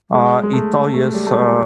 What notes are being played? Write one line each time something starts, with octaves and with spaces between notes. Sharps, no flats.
G#3
G#3
A3
A3
G3
A3
G#3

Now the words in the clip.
I to jest